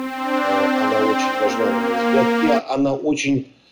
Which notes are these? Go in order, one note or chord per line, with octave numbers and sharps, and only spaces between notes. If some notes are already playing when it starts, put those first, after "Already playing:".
Already playing: C4
D4
C4
A#3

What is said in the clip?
А, она очень важна, на мой взгляд, и она очень